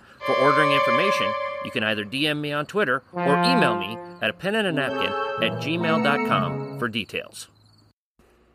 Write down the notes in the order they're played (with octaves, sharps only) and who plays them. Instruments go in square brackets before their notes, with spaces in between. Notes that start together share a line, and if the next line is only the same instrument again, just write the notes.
[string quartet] C#5 D5 C6
[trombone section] F3
[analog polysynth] C3
G#4 A4 C#5 E6 G6
A#2 E3
A3 B3 A#5 E6 C#7
C#3 G#3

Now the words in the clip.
For ordering information, you can either DM me on Twitter or email me at a pen and a napkin at gmail.com for details.